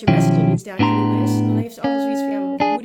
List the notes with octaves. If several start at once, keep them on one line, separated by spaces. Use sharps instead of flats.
B1 D#3 F3 C#4 E4 G4
A2 B3 D4 G4 A#5 C6
C#4
D4 G#4